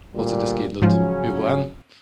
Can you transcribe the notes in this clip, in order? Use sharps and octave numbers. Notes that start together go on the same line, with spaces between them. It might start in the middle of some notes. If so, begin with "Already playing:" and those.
D2 A#2 G3
G#2 C#3 F3 F#3 C#4 F4